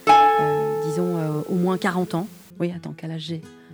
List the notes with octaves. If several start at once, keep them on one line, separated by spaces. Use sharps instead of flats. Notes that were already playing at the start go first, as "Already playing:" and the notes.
A4 G#5